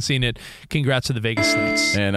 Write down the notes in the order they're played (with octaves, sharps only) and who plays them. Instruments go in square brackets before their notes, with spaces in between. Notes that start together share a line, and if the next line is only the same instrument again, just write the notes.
[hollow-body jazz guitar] A3 D4 [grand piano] E4 [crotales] C7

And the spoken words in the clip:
seen it, congrats to the Vegas Knights. And